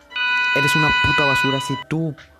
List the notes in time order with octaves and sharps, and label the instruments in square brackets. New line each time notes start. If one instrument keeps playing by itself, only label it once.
[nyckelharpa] B5 [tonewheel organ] D#6 F#6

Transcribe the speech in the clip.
eres una puta basura si tú